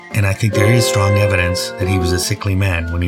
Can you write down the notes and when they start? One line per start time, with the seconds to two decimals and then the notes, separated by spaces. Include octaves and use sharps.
0.53 F4 G4 C5 C#5
1.82 F#4